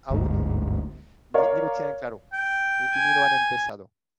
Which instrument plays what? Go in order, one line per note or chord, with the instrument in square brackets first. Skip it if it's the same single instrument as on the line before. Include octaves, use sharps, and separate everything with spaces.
[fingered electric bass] G1 D2 G#2
[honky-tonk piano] A#4 C#5 D5 F5
[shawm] G5
[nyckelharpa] G#5